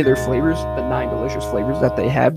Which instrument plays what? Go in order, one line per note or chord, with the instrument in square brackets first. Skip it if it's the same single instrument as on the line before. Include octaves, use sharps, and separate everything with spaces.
[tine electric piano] C#2 B2 A6 [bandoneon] G#2 G#3